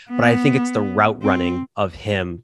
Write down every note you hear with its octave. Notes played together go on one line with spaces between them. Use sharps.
B3
C4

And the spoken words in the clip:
But I think it's the route running of him.